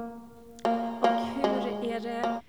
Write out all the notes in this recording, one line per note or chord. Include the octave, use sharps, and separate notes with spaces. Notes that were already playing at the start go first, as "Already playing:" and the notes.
Already playing: A#3
A#3
A#3
G#3
A#3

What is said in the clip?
Och hur är det